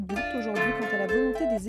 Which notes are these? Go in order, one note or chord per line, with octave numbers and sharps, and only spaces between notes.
G4
D4 F4
F2 D3 A3 C4 F4 A4
F4 A4
A4 C5
E5 G5